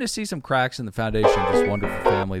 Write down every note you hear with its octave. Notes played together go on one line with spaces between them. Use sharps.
G#4 A4 B4 C5 D5 G5
B3 G#4
C#7
F1
F#4 A4 A#4 C5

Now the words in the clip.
to see some cracks in the foundation of this wonderful family